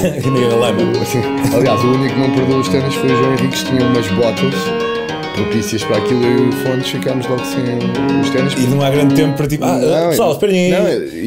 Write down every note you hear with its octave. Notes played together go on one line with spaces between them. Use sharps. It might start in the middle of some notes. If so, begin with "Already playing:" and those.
D#3
G#3
D#3
A#2
F#3
G#4
D#2
C#3
D#2
D#2
D#3
C#4
D#2
C#3
C#4
F#2
D#3
F#2
D#3
A#3
D#3
A#2
F#3
D#4
F#2
D#3
D#4
F#3
C#4
F#3
D#3
A#3
C#5
D#2
D#3
F#4
G#3
F#4
D#5
D#3
G#3
G#4
C#3
G#3
F#4
F#3
C#4
F#3
D#2
D#3
C#4
F#3
A#3
F#3
C#3
A#3
C#5
F#3
D#4
F#3
F#2
C#3
C#4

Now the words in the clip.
Ninguém na lama. O- assim, aliás, o único que não perdeu os ténis foi o João Henriques, que tinha umas botas propícias para aquilo. Eu e o Fontes ficámos logo sem os ténis. E não há grande tempo para tipo, ah, Não, pessoal, esperem não, aí.